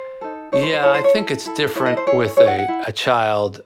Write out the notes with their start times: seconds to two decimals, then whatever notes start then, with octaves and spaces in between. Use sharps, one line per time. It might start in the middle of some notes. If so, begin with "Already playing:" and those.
Already playing: C5
0.21 D#4 A4
0.52 D#4 A4 C#5
0.63 C5
0.73 C5
0.83 E4 A4 C#5
0.94 C5
1.04 C#5
1.14 E4 A4
1.46 E4 A4
1.75 E4 C#5
1.80 A4
1.86 D#5
1.97 C5
2.06 E4 G#4 C#5
2.37 E4 G#4 C#5
2.48 F#5
2.58 F#5
2.68 E4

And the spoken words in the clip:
Yeah, I think it's different with a, a child.